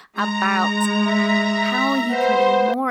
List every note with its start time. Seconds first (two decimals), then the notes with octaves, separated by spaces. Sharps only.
0.14 G#3 A#5
1.05 E5
2.09 B3 C5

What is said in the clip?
about how you can be more